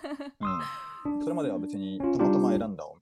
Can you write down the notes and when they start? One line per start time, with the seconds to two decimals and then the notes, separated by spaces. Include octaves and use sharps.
0.43 C6 D#6 E6
1.05 D4
2.00 C#4 F4
2.19 G3 D4 D#4 F4 G4